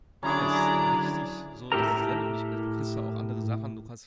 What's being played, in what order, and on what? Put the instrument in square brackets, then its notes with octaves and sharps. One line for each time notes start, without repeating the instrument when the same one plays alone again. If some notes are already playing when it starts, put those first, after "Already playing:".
[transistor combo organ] D3 F#3 [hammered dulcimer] C#4 E4 G#4 [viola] D4 D5 [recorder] A#5
[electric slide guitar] A2 E4 G4 A4 A#4 A#5